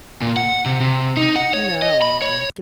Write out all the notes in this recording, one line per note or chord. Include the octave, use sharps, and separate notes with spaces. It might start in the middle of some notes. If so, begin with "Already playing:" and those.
A#2
F#5
C3
C3
D#4
F#5
C#5
D#5
B5
C#5